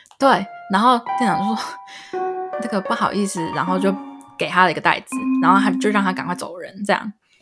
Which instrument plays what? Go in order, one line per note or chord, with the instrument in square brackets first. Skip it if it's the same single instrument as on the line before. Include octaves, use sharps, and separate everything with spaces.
[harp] F5
G5 B5
[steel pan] F#4
D5
C#5
A#5
D6
C#4
[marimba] C4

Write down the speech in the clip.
对，然后店长就说那个不好意思，然后就。给他了一个袋子，然后他就让他赶快走人，这样。